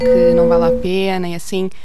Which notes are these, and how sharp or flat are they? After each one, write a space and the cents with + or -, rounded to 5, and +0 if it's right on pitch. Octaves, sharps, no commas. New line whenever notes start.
A#3 +0 B4 +35